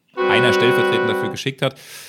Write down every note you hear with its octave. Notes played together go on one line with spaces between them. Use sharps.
G3 C4 F#4 B4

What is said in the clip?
einer stellvertretend dafür geschickt hat.